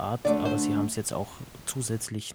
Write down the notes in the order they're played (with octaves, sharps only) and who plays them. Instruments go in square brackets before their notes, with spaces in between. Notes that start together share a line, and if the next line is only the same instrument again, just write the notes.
[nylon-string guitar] D2 D3 A3 D4 D5
C5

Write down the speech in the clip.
Art, aber Sie haben es jetzt auch zusätzlich